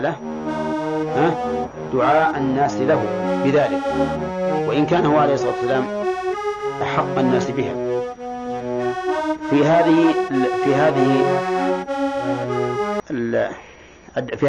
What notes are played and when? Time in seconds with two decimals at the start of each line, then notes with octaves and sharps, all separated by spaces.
0.14 D#2
0.45 D#4
0.76 D#3
1.07 B3
1.38 D#2
1.69 D#2
1.99 D#4
2.30 D#2
2.61 G#2
2.91 F#3
3.23 C#4
3.54 C#4
3.85 D#2
4.15 F#3
4.46 D#3
4.77 D#2
5.08 B2
5.39 F#4
5.69 G#3
6.00 F#4
6.31 G#4
6.62 C#3
6.93 F#3
7.24 C#3
7.54 B2
7.85 B3
8.16 B3
8.47 B2
8.78 F#4
9.09 D#4
9.39 D#4
9.70 D#4
10.01 F#4
10.32 F#4
10.63 C#3
10.94 F#4
11.24 F#3
11.55 C#4
11.86 C#4
12.17 B2
12.48 G#4
12.79 G#3